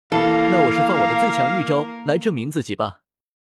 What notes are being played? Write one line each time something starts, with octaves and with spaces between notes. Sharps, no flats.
E3 A#3 A4 A#4 F5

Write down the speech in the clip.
那我是放我的最强一招来证明自己吧。